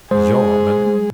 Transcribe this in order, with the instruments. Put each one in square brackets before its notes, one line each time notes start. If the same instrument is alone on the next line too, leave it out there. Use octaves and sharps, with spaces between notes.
[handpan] G#3 [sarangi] G#4 [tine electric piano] C5